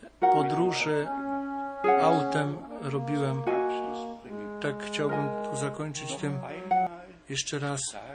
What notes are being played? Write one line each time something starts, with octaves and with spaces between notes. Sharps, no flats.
D#4 F#4 A#4 F#5
C#4
D#4
C#4
G#4 C#5 F#5
C#4
A#3
F#4 D#5 G#5
G#3
A#4 D#5 G#5
D#3
F#3
F#3
F#3 F#5